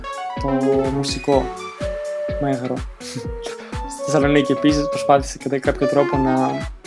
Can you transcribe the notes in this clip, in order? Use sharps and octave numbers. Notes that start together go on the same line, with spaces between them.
C#5
F#5
B5
C4
G#4
A4
C#3
D#7
B6
F#4
D6
D5
A#4
A5
C#5
D5
F4
A5
D#4
G#5
E5